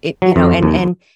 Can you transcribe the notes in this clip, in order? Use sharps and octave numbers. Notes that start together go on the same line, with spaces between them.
F#3
F2
D#2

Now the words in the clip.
it, you know, and and